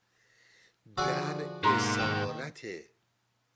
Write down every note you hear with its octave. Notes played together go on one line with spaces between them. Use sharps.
D3 F3 F#4 G#4 D5 G#5 E6
G#2 B2 A#3 G4 A#5 C6
D#3 G5 A5